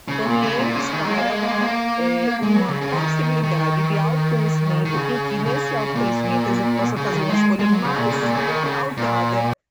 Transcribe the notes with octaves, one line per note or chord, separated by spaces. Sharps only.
C#3
A#2
C#3
A#2
C#3
D#3
G#3
A#3
G#3
A#3
G#3
A#3
G#3
F#3
C#3
C#3
D#3
D#3
D#3
C#3
C#3
A#2
C#3
D#3
G#3
G#3
F#3
C#3
A#2
C#3
A#2
C#3
D#3
C#3
A#2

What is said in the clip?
caminhemos para é, uma possibilidade de autoconhecimento, em que nesse autoconhecimento a gente possa fazer uma escolha mais pautada